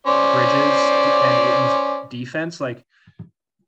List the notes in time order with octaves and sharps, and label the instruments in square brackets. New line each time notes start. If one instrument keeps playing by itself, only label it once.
[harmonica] C#4 C5 D5